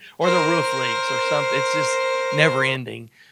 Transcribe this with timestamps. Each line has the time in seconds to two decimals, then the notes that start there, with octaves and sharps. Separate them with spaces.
0.22 A#4 C5